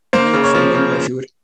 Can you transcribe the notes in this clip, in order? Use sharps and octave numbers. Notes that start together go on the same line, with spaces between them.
A#3 C5
C#3
C#5
F3
C#3